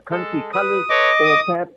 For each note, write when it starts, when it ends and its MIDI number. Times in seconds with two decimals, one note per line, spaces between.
0.11 0.48 56
0.11 0.48 69
0.53 0.82 71
0.53 0.89 87
0.89 1.10 69
0.89 1.10 71
0.89 1.10 73
0.89 1.40 75
0.89 1.40 86
1.24 1.51 87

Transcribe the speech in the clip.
country colors, or perhaps